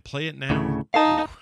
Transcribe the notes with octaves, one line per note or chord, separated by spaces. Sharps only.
D2 A2 C#3
D#4 F5 A5